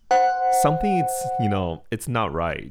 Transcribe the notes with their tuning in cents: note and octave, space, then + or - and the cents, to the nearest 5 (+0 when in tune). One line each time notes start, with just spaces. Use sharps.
C5 -5 F#5 +0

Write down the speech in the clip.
something is you know it's not right。